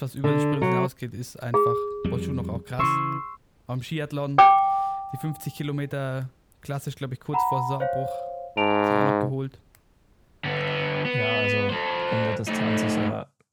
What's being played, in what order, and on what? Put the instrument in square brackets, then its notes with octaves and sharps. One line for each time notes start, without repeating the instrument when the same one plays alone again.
[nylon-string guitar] D3
F#3
[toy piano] G#4
[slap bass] F2 G3
[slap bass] C#3 E3 [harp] C6 C#6 E6
[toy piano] G5 D6
[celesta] F#5 A#5 B5
C5 C#5 F5
[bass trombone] G#2 [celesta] A5 D7 F7
[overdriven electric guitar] D3 B3
B3
A4 C5
A3 D#4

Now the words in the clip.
was über den Sprint hinausgeht, ist einfach Bolschunow auch krass. Am Skiathlon, die 50 Kilometer klassisch, glaube ich, kurz vor Saisonabbruch sich auch noch geholt. Ja, also in der Distanz ist er